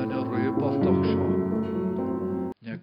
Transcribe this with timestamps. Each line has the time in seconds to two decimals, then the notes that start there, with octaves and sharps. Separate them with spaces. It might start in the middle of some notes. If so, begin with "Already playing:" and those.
Already playing: A2 A3
0.10 C4
0.34 A2
0.57 C#3
0.81 F#2
1.05 A3
1.28 F#2
1.51 A3
1.75 F#3
1.98 C4
2.21 F#3